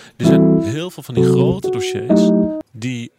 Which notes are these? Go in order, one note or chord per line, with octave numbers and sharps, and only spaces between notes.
E3 G3 C4 E4 F#4 A4
C3 F#3 C4 F#4 A4
F#4
F#3 A3 D#4 E4 G4